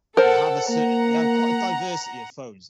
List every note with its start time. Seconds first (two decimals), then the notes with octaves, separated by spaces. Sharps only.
0.17 A4 A#4 C5 F#5
0.69 A#3 F#5 A#5